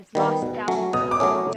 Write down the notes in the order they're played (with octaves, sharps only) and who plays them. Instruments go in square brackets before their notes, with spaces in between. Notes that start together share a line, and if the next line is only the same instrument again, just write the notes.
[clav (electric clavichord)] D#3 G3 B3
B2
F#3 A3 C#4
[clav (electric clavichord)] B2 [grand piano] D#6
[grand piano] D6
[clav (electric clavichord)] F#3 A3 C#4